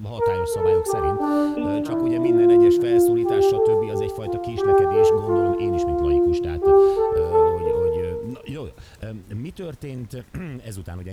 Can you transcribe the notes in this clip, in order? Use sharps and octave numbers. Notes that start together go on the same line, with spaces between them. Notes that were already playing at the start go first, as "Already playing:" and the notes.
A#4
A4
G4
D4
D4
E4
F4
F4
G4
A4
G4
F4
G4
A4
F4
F4
G4
A4
A4
A#4